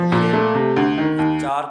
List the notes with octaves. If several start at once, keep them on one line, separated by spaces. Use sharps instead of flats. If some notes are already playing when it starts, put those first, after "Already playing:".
Already playing: F3
A#2
A3
C3
D2
D#3
D#2